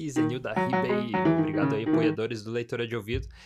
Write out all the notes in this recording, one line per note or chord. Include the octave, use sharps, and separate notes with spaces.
D#3
F#3
F#3
G#3
F#3
E3
D#3
D#3
C#3
D#3
E3
D#3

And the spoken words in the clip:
E Zenilda Ribeiro. Obrigado aí, apoiadores do Leitora de Ouvido.